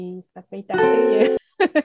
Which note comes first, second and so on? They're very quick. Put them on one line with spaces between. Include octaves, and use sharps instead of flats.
F#4 A4 C4